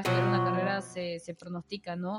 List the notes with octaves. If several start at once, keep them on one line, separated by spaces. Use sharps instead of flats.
B2 F3 F#3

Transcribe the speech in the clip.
estudiar una carrera se, se pronostica, ¿no?